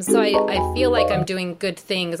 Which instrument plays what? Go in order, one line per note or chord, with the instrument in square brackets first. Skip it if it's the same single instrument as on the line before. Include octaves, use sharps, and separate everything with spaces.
[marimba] G#3 C4 D#4 F#4 G4 A4
G#4 B4 D#5 A5 A#5 C#6
E2 F#4 G5 G#5 B5
D#4 G4
A#4 C5 D5 D#5 F5 C#6
D#3 F#5 D#6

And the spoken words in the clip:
So I, I feel like I'm doing good things.